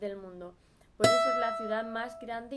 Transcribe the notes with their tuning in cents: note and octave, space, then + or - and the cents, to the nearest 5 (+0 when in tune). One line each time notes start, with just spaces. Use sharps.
E5 +5